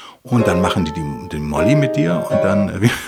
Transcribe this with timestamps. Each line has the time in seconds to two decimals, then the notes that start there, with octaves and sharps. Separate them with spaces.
0.38 F#4 G#4 A4 C5 C#5 D#5
0.78 A4
1.57 D#4 G4 G#4
2.08 D#3 F3 G3
2.30 D#3 G3 D4 C5 C#5 G5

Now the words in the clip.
und dann machen die, die den Molly mit dir und dann, wie